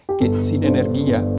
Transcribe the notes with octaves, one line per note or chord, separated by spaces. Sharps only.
G4
G1 A4
G2 D3 C5
G1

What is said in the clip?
que sin energía